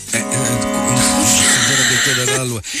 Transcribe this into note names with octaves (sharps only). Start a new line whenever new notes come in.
G#3 B3 C#4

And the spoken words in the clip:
Eh, eh, bisognerebbe chiederlo a lui.